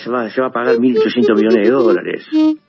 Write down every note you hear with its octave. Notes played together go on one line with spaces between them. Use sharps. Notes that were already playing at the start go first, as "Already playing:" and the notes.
A#4
A4
G#4
G4
F#4
F4
F4
D#4